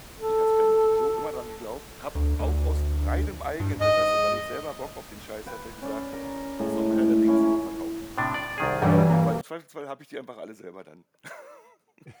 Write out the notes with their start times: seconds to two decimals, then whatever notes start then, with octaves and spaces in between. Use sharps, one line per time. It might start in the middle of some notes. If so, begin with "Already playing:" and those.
0.20 A4
2.15 D2
2.40 D2
3.60 G2
3.81 G#2 D#5
5.46 B4 G5
5.82 C#4 C#5 D5
6.12 A#4
6.59 A2 G#3
7.27 C#4 E4 A#4
8.18 A2 C3 D4
8.34 D5
8.58 C2 D#3 G#4
8.82 B1 G2 E3 F#3 G3
9.10 A#3